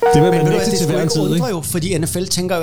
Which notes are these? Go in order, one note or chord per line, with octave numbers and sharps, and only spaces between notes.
A#4 F#5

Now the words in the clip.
Det vil man nægte til hver en ikke tid, undre jo, fordi NFL tænker jo